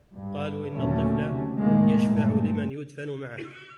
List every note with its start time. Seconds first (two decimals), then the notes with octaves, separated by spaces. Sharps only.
0.16 G2
0.73 D#2 A#2 D3 F#3 A3 C#4
1.26 C3
1.59 A2 D#3 G#3 A#3
2.08 G2 A#2 A3